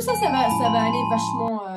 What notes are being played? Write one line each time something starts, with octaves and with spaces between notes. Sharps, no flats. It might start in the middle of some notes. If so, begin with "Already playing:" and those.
Already playing: F2 C#3 F3 G#3 B3
G#5
A5
B5
A2 F3 G#3 C#4 E4 B5
C6
C6
A5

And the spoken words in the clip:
ça, ça va, ça va aller vachement,